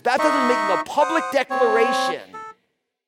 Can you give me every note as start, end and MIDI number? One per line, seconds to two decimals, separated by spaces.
0.19 0.81 63
0.19 0.81 75
0.19 0.81 76
0.19 0.81 85
1.01 1.31 72
1.01 1.31 78
1.01 1.31 87
1.50 2.11 60
1.50 2.11 73
2.33 2.51 69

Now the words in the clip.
Baptism is making a public declaration